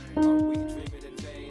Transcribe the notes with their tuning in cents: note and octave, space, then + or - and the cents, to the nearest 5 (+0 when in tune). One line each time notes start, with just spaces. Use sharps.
D#4 -20